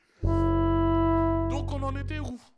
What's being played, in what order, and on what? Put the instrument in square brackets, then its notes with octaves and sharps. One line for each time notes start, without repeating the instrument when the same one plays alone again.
[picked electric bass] F#1 [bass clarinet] E4